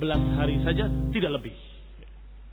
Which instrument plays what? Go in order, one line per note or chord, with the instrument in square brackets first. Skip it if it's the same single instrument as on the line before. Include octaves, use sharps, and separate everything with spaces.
[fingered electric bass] A#1 C3 D#3 C4